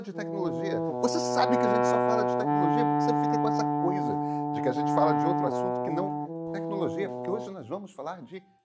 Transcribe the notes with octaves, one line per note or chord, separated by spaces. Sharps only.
E3
B2
D3
D3
B2
D3
E3
B2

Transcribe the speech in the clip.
de tecnologia. Você sabe que a gente só fala de tecnologia porque você fica com essa coisa de que a gente fala de outro assunto que não tecnologia, porque hoje nós vamos falar de